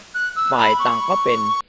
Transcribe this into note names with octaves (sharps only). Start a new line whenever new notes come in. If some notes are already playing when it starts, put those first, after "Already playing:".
F#6
E6
B5
C#6